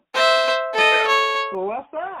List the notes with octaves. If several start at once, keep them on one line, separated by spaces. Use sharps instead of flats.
C5 E5
A4 D#5
C#5